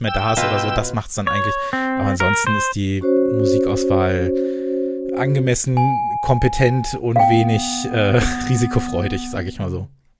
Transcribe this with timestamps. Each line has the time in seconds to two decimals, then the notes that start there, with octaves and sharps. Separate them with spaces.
0.08 G5 E6
0.37 B2 F4 B4
1.27 C#5
1.73 C4
2.20 A#4
2.47 C5
3.01 C#4 F#4 C5 C#5
5.77 G#5
7.16 B3 F5 G5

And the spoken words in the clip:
mehr da ist oder so, das macht's dann eigentlich. Aber ansonsten ist die Musikauswahl angemessen, kompetent und wenig äh, risikofreudig, sage ich mal so.